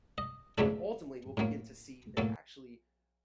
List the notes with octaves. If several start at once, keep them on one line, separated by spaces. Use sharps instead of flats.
D#5
E2 C#3 F#3 A3 D4 A4
A2 F#3 A#3
A2 F#3 A#3 A4